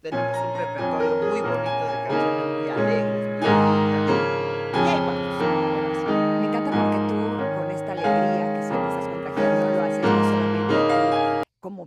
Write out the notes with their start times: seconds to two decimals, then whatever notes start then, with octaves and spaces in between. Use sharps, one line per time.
0.12 A#2 F3 C#4 G#5
0.34 A#5
0.55 A#5
0.77 F2 F3 C#4 G#5
1.00 A#4
1.22 G#4
1.44 A#2 A#3 C#4 A#4
1.66 G#5
1.88 G#5
2.09 C#3 A#3 D#4 G#5
2.75 A#2 G#3 C#4
3.41 G#2 D#3 A#3 D#4 G#5
4.08 C#3 F3 A#3 C#4
4.73 F2 C#3 F3 G#5
5.39 F2 D#3 A#3
6.06 D#3 G#3 D#4
6.72 G#2 F3 A#3 D#4 G#5
7.38 D#3 C#4
7.97 G#5
8.04 D#3 G#3 C#4 F5
8.70 F2 C#3 A#3
9.36 D#3 G#3 C#4
10.02 G#2 F3 A#3
10.68 C#3 A#3 D#4
10.89 F5
11.12 G#5